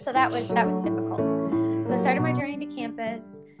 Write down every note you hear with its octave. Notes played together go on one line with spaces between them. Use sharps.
A2
F#3 A3
A2
E3 A3 C#4 E4
A2
F#3 A#3
B2